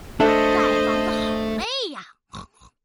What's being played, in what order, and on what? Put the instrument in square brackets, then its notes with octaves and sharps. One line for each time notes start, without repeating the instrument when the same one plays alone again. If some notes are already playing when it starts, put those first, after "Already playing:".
[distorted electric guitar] A3 [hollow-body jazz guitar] D4 E5 [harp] A4 [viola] C5 D#5